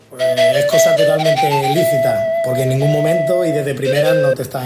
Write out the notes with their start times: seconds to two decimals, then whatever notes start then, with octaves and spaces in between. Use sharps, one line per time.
0.20 E5
0.37 E5
0.53 D5
0.71 E5
0.98 D5
1.18 G5
1.24 E5
1.36 G5
1.50 A5
1.62 G5
1.75 E5
2.80 E5
3.85 C5
3.94 D5
4.04 C5